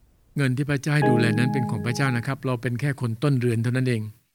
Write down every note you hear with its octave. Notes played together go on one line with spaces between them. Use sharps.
D#3 G#3 G#5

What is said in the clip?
เงินที่พระเจ้าให้ดูแลนั้นเป็นของพระเจ้านะครับ เราเป็นแค่คนต้นเรือนเท่านั้นเอง